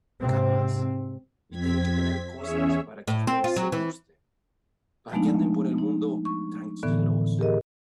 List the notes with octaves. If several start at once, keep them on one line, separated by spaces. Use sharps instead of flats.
G#2 C3 C4
F2 C4 G#6 B6
E2 C#4 G#4 C#5 E5
A2
C4
F4
F#3
E3
F3 G#3 A3 B3 D4 D#4
D#4
C#6
A2 D3 E3 B3
G4 G#4 A#4 D#5